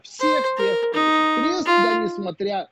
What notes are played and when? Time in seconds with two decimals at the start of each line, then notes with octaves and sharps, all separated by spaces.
0.20 C5
0.57 A#4
0.94 D#4
1.66 F4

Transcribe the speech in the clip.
всех тех, кто носит крест, да, несмотря